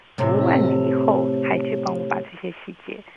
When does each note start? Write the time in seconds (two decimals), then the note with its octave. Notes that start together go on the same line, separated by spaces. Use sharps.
0.18 A2 C3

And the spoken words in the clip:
读完了以后，嗯、还去帮我把这些细节